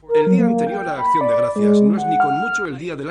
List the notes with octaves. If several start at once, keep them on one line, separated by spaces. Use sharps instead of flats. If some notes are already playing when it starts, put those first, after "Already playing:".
A#4
F#3
A#3
G5
B5
D5
G#3
F#5
F6